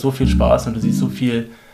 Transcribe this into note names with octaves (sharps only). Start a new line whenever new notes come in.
C#2 B2 F#3 A3 D4
D3 G3 C4 D#4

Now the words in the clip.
so viel Spaß und du siehst so viele